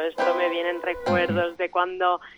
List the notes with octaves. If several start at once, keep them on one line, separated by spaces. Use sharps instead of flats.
C4 E4 G4 B4 C5
B4
C4 F4 C5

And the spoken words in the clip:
esto, me vienen recuerdos de cuando